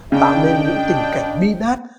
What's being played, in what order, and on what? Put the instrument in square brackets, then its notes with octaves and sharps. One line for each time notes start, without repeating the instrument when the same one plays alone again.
[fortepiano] C#3 [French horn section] D4 D#5 [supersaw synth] G5